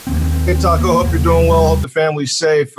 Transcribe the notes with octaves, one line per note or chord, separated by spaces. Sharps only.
F1 C4
D#2 A#3
C4
C4
C4
A#3
F1 D#2 A#3
F3
G3